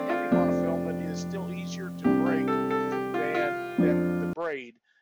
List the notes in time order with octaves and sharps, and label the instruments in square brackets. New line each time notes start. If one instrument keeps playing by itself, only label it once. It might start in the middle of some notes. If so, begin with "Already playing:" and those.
Already playing: [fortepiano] A3 C4 D4
F4
[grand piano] F1 F2 F3 C4 [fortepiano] D4
[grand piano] C2 C3 G3 D4 [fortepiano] G4
[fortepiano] G4
A4
A4
G4
F4
F4
[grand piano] F2 F3 D4